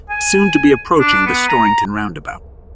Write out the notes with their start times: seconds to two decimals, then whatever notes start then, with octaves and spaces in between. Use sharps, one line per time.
0.10 G#5
1.00 D4
1.26 B3
1.49 A#5